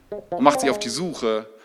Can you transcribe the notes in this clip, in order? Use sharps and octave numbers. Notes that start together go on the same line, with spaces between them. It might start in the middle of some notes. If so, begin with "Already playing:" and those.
G#3
F3
D4
C4
A#3
G#3